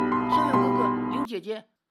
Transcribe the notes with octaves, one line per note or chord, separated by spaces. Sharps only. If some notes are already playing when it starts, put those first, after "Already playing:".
Already playing: B1 B2 G3 B5
C6
B5
B2 G3 C6